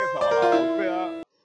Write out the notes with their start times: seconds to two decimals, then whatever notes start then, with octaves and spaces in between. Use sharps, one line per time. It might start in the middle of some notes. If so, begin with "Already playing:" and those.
Already playing: C5
0.21 D5
0.31 A#4
0.42 F4
0.52 E4